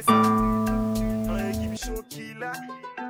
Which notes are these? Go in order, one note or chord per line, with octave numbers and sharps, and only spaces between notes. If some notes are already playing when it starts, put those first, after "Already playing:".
A2 D6